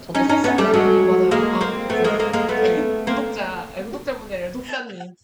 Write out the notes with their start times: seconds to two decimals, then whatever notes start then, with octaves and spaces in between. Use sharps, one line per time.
0.15 C#4 D#4
0.29 C#4 D#4
0.44 B3 C#4
0.58 G3 A3
0.74 F#3 G#3
1.31 G#3 A#3
1.61 A#3 C4
1.90 A3 B3
2.04 G#3 A#3
2.19 G#3 A#3
2.33 G#3 A#3
2.48 A3 B3
3.07 A#3 C4